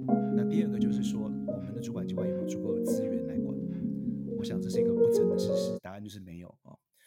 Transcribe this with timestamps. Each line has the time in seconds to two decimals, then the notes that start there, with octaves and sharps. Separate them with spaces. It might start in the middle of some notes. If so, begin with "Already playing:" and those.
Already playing: C3
0.08 G#3 F5
0.32 G#3
0.55 G#3
0.78 C#2
1.01 C4
1.25 C#3
1.48 C3 D#5
1.71 A#3
1.94 F#3
2.17 F#3 C5
2.41 D#4
2.64 A#3
2.87 C4 C5
3.11 C4
3.34 C#2
3.57 F3
3.80 C#2
4.03 C#2
4.27 A#3
4.50 F#3
4.73 A#3
4.96 A#3 A#4
5.14 G#4
5.19 F#3
5.31 C5
5.43 A#2
5.49 C#5